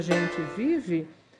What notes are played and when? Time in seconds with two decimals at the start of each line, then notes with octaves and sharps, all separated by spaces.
0.11 D4 F4 A4 B4 C5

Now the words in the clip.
gente vive